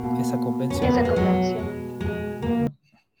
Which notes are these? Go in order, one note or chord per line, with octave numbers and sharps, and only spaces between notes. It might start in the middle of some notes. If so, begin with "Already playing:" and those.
Already playing: B2 A#3
C#4
B3
A#3
G#3
F#3
G#3
G#3
A#3